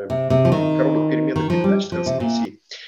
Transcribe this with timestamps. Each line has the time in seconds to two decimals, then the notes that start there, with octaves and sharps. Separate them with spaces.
0.10 C3
0.30 C3
0.45 F3
0.52 D#3
1.36 D#3
1.50 F3
1.64 G3
1.92 F3
2.06 C3
2.20 A#2